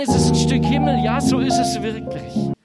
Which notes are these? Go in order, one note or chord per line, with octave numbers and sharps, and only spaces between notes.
D#2 D#3 F#3 B3 G#5
A5
G#5
G5
F#5
F#5
F2 C#3 F3 G#3
F5
C5
C#3 F3 G#3